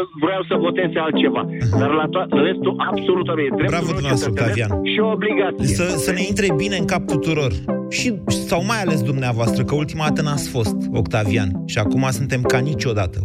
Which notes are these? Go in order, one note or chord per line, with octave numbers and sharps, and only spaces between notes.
E3
G3 C4 E4 A4
E3
G3 C4 E4 A4
E3
G3 C4 E4 A4
E3
G3 C4 E4 A4
C3
G3 D4 G4
C3
G3 D4 G4
C3
G3 D4 G4
C3
G3 D4 G4
G3
D4 G4 C5
G3
D4 G4 C5
G3
D4 G4 C5
G3
D4 G4 C5
C3
G3 E4 C5
C3
G3 E4 C5
C3
G3 E4 C5
C3
G3 E4 C5
E3
G3 C4
E3
G3 C4
E3
G3 C4
E3
G3 C4
A2
G3 E4 G4 C5
A2